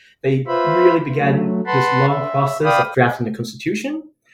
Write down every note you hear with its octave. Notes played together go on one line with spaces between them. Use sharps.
F4 B4 C5 E5 B5
F#3 A3
B4 F#5 A5 B5 C6
E5
D5 F5 G5 B5 D#6